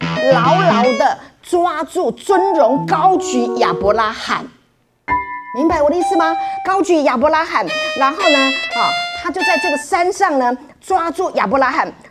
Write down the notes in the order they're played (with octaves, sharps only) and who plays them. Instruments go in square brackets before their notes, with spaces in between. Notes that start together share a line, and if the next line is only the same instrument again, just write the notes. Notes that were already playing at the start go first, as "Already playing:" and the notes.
[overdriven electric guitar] E2
D#5
E3
E3
G#3
C#5
[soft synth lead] G#5 [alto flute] A5
[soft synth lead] E3
[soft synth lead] D#4 [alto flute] F#4
[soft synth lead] A#4
[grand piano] B5 A6 C7
[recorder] G5
[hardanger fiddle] D#5
E5
F5
A5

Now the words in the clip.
牢牢的抓住、尊荣、高举亚伯拉罕，明白我的意思吗？高举亚伯拉罕，然后呢，啊，他就在这个山上呢，抓住亚伯拉罕，